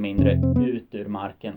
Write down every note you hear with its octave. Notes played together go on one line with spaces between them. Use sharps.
F2 C3 C#4
C4
B3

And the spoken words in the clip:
mindre ut ur marken